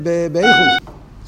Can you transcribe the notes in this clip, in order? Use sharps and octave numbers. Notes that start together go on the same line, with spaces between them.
F#5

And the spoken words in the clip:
באיכוס.